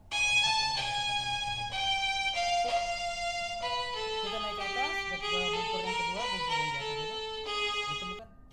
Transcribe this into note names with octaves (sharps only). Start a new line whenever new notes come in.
G#5
A5
G#5
G5
F5
F5
B4
A4
G#4
G4
G#4
A4
A#4
B4
A#4
A4
G#4